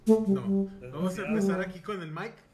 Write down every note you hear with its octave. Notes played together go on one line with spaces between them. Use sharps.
A3
G3
G3
F#3
A3
G3
F#3